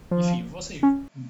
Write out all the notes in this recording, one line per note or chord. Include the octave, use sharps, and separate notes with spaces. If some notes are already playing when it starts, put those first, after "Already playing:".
F3
C#4